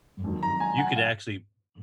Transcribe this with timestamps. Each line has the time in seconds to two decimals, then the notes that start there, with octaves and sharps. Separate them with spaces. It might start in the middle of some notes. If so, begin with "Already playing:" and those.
0.24 F2 D#3 F#3
0.43 A#5
0.60 G#5
0.78 F#5
0.96 F5